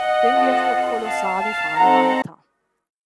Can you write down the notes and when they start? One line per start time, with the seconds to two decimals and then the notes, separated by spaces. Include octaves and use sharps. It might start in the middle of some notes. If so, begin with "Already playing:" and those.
Already playing: D#5 F#5
0.33 C4 F4 A4
1.04 F5 A5
1.40 F5 A5
1.76 C4 D#4 A4 F#5 A#5